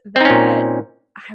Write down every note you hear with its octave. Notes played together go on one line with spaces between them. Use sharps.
A#2 C4 C#4 D#4